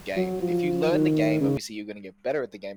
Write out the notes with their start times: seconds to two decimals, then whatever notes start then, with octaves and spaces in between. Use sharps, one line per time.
0.16 F#3
0.41 F3
0.91 D#3
1.41 C#3